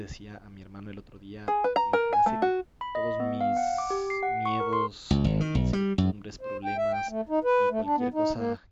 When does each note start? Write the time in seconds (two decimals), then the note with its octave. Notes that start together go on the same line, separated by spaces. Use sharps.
1.48 G#4
1.64 B4
1.76 A#5
1.93 A#4
2.13 G#5
2.26 A3
2.42 F#4
2.81 B5
2.95 D#5
3.20 B3
3.41 F5
3.57 F#5
3.78 D6
3.90 G4
4.10 C7
4.23 F#5
4.45 C#6
4.60 A#4
4.73 C6
5.11 C#2
5.24 G#1
5.40 D#3
5.55 B1
5.73 G3
5.98 F#2
6.41 C5
6.65 G5
6.77 E5
6.93 G5
7.09 A3
7.29 D#4
7.44 B4
7.70 A3
7.84 D4
7.97 B3
8.14 D#4
8.35 A#3